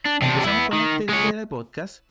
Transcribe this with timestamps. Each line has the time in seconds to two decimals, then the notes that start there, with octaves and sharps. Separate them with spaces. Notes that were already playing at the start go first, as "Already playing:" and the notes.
0.06 D4
0.22 C3 D4
0.44 B3 E4
0.73 D#3
1.09 G#3 C#5